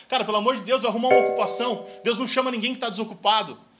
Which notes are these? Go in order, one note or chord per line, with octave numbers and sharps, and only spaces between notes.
G4 B4 D5 D#5 F#5 C#7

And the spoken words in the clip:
Cara, pelo amor de Deus, vai arrumar uma ocupação. Deus não chama ninguém que está desocupado.